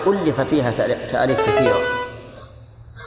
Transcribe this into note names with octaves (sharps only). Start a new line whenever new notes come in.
C#5
A4
G#4
E5
B4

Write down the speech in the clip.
ألف فيها تأليف كثيرة.